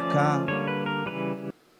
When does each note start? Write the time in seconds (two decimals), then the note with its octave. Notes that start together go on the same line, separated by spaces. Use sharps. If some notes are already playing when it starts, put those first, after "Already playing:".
Already playing: F3 A3 C#4 D5
0.48 D3 G3 A#3 C#5
0.67 B4
0.86 A#4
1.06 C#3 E3 G3 B4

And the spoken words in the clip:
cá.